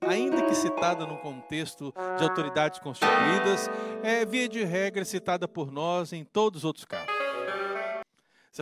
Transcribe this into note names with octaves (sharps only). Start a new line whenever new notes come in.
F#4 D#5
D#4 E4 C#5
B4 F5 G#5 A5
F#3
G3 A3 B3 G4 D#5
D5
G#4
C#4
B2
G3
A3